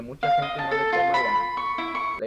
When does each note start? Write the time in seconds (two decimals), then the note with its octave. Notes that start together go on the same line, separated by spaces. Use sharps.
0.23 F5
0.42 D#5
0.59 A5
0.71 A4
0.93 F4
1.14 B5
1.57 C#6
1.78 E4
1.95 C#6